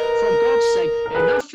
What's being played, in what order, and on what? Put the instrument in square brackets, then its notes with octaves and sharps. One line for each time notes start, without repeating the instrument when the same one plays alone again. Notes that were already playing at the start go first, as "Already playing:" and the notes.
Already playing: [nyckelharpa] A#4 [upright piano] B4 D#5
[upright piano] A#4
G#4 B4